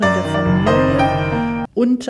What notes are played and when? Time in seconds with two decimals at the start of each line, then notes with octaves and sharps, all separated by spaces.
0.02 F#2 D5
0.24 D#3
0.34 D5
0.45 F#1
0.66 D#3 C5 D#5
0.89 F#1
0.99 D#5 G5
1.10 D#3
1.32 A#3